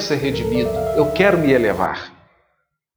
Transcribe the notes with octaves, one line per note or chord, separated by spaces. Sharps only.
C#2 C#3 F3 A4
A#4
A4
D5
E5
F5
E5